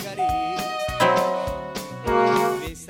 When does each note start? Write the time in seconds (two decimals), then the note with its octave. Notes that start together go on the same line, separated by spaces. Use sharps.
0.19 D#5 F#5
1.00 F#3 C4 E4 B5
2.05 G#3 A#3 F#4